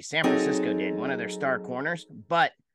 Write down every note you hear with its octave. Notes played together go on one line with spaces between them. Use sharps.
F#3 C4 D#4 G#4 A4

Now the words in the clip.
San Francisco did one of their star corners, but